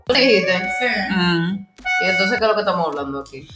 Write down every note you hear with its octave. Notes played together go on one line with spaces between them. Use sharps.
C#5
C#5
D5
F#5
F#5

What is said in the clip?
tú dijiste. Sí. Mm. Y entonces, ¿qué es lo que estamos hablando aquí?